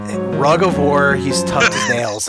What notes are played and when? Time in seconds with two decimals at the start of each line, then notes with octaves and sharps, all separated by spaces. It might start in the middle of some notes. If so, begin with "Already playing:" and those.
Already playing: G#2
0.13 F#3 C#5
0.33 D#3
0.52 F2
0.71 F#2 C#5
0.91 F#3
1.10 F#2
1.30 F3 C5
1.51 G#2
1.69 G#2